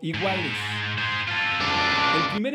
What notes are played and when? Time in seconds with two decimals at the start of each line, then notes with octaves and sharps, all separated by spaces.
0.14 G#2
0.98 G#4 C5
1.28 F4 A4
1.60 C#2 D4